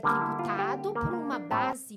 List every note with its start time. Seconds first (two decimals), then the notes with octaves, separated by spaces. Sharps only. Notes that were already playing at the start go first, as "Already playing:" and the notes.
0.03 D3 G3 A#3
0.21 E4
0.39 F4
0.59 G4
0.95 A#3
1.13 A#3
1.33 D4
1.51 A2 G3 A#3 C4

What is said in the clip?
tributado por uma base